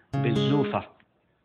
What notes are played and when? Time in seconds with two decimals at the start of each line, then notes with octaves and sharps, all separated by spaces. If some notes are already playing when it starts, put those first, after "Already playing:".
0.14 C#3
0.36 G#3